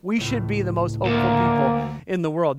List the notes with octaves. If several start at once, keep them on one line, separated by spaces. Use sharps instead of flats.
C#2 A2
D2 A#3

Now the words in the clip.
We should be the most hopeful people in the world.